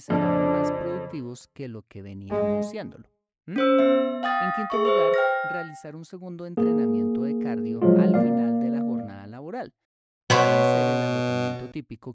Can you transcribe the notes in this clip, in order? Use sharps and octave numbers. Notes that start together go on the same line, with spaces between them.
F2 C#3 F3 D4
G#3
C#4 C5 E6
B3 E5
F5 G5 D#6 A6
G#4 E5 C#6
B4 C5 E5
G5 F6 A#6
A#3 G#4
F3 F#3 G#3 F4
A#3 D5 F5
B2 B3 C5 C#5